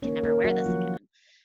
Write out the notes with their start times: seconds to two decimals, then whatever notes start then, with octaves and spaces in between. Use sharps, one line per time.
0.02 D#3 A#3 C#4 C#5
0.23 A#3 A#4
0.44 F#3 F#4
0.66 D#3 F3 A#3 F4